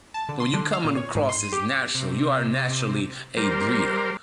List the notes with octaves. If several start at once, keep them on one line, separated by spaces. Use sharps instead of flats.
A5
D3
C6
D3
F5
A#2
C#5
G#2
C6
D#7
G4
C3
G3 A#4 C5